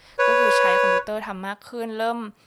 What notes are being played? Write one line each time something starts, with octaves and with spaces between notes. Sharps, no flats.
B4 C#5